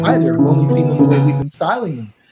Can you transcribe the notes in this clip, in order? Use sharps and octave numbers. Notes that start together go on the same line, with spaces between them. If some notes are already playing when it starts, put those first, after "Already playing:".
Already playing: E3
E4
C#3
B3
C#3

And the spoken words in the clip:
either. I've only seen them the way we've been styling them."